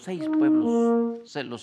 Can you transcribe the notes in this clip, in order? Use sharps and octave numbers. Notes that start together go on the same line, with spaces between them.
D#4
A#3